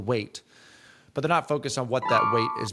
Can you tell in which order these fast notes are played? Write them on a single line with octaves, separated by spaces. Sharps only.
B5 A5 F6 D6 C#6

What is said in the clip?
weight, but they're not focused on what that weight is